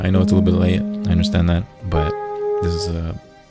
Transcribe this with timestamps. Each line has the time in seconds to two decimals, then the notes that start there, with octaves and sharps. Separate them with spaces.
0.13 G#3
1.95 G#4